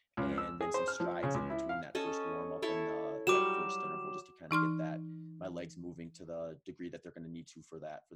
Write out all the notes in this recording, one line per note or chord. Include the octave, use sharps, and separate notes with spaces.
C#2
E6
G#4
C5
F6
F3
C#3
C#2
E4
F5
C#4 A4 D#5
E4 A4 C#5
F#3 G3 A#4 D6 E7
E3 D#4 C6 F6